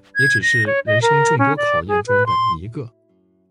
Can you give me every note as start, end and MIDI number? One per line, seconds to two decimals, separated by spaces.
0.16 0.37 92
0.42 0.64 94
0.66 0.80 73
0.87 0.99 75
1.02 1.35 70
1.39 1.53 61
1.57 1.79 74
1.88 2.00 68
2.07 2.24 71
2.26 2.52 84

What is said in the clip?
也只是人生众多考验中的一个。